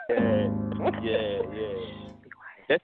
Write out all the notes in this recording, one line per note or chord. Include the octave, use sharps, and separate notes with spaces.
G#1 D#2 G#2